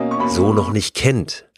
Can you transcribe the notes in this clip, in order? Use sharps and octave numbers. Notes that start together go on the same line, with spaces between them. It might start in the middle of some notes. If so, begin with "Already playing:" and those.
Already playing: B2 A#3 C#4 D#5
C#6
B2 A#3 C#4 B5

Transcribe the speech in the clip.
so noch nicht kennt.